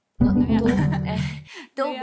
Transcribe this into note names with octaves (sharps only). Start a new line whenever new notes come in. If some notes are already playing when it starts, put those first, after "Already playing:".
E2 C3 G3 B3
B3 D4
A3 C4
G3 B3
D3 F#3